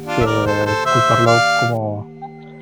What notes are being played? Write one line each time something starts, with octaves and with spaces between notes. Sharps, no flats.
D4 F4
E5
A#4 D5
A4 C5
A4 C5
C5 E5
D5 F5